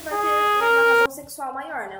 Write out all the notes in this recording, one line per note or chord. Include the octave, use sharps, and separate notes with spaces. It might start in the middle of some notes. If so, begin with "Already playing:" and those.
G#4
A#4